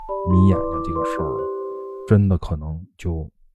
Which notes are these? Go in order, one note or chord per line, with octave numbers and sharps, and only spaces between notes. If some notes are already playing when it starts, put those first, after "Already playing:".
Already playing: A5
G4 D5 B5
E4 C6
B4 D5 D6
E4 D6
B4 D5 C6
G4
C5